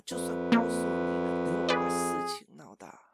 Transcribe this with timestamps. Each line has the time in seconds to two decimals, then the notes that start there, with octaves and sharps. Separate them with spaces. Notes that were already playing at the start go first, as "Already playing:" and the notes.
0.11 F2 B4
0.52 A#3
1.69 G#4 B4 D5